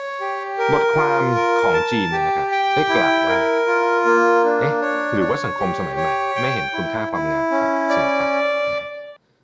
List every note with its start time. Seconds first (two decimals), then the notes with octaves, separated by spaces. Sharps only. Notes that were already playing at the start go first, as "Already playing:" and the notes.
Already playing: C#5
0.20 G4
0.58 A#4
0.97 F4
1.35 A#4
1.74 A5
2.12 G4
2.52 G5
2.89 E4
3.29 A#4
3.67 F4
4.05 A#3
4.44 D4
4.81 C#5
5.20 C#5
5.59 G4
5.97 C#5
6.35 G5
6.74 E4
7.13 E4
7.51 C#4
7.89 D5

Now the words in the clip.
บทความของจีนเนี่ยนะครับ ได้กล่าวว่าเอ๊ะหรือว่าสังคมสมัยใหม่ ไม่เห็นคุณค่าความงามของศิลปะนะฮะ